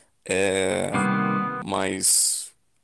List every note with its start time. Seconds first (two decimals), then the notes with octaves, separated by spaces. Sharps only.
0.94 C3 D#3 G3 A#3 B3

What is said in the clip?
é, mais